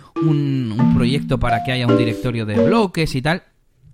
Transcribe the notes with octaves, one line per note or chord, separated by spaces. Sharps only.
E4
E3 A#3
F5
D4 D#4 G4 B4 D5
A#3 A#4 C#5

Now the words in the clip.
un, un proyecto para que haya un directorio de bloques y tal.